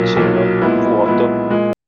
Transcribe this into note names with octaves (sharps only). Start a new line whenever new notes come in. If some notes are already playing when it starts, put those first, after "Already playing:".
Already playing: B1 A#2 F#3 A#3
B1 A#2 F#3 A#3
A#2 G#3 B3 E4
A#2 G#3 B3 E4
A#2 G#3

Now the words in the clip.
cielo, vuoto.